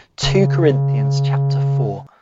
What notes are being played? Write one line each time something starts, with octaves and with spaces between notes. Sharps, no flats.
C#3